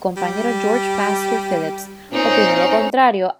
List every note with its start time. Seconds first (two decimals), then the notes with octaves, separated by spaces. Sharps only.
0.17 G3
2.12 A#2 C4 C#4 D#4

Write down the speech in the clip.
compañero George Pastor Phillips opinó lo contrario